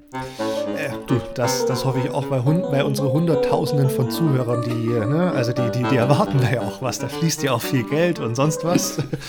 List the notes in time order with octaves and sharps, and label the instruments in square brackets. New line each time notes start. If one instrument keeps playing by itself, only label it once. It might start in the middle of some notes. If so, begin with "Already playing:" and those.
Already playing: [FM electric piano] D4
[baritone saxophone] C3
[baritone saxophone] A2 [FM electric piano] C#4 C#5
[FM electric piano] D4 D5
[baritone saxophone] G#2
[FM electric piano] C#4 C#5
[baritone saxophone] A2
A#2
[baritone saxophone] C3 [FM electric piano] B3 B4
[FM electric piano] A#3 A#4
[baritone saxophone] B2 [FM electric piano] C5
[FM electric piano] B3 B4
A#4
[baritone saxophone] C3 [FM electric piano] B3 B4
[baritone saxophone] C#3
[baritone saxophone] C3 [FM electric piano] C#4 C#5
[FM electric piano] B3 B4
[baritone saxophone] D3
[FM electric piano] G#3 G#4
C4 C5
C4 C5
[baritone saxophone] C#3
[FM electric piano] B3 B4
A#3 A#4
B3 B4
A3 A4
[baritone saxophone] A2 [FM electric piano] A#3 A#4
[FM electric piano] D4 D5
D#4 D#5
D#4 D#5
C#5
D4 D5
D#4 D#5
D4 D5
C#5
D4 D5
C#4 C#5
[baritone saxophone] G#2
[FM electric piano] D4 D5
[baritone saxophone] G2 [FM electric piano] D4 D5
[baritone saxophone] A2
G2
G#2
G2
F#2
G2
G#2
C#3
D3
D#3
[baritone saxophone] F#3 [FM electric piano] D4 D5
[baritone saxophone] G3
G#3
G#3
A3
G#3
[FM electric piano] B4
C5
[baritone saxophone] G3 [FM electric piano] C#4 C#5
[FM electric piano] D#4 D#5